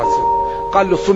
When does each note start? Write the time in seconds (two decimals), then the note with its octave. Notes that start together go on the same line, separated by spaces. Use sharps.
0.03 G4 A#4 C#5 A#5
0.89 G4 A#4 C#5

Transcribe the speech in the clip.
عليه وسلم. قال له صم